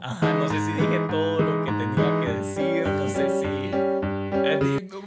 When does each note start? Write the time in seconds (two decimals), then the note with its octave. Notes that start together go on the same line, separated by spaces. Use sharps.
0.22 E3 G#3 D#4
0.50 G#2
0.79 E3 G#3 D#4
1.09 G#2
1.39 E3 G#3 D#4
1.68 G#2
1.97 E3 G#3 D#4
2.26 G2
2.56 G3 C#4
2.85 G2
3.14 G3 C#4
3.44 G2
3.73 G3 C#4
4.02 G2
4.32 G3 C#4
4.61 C#3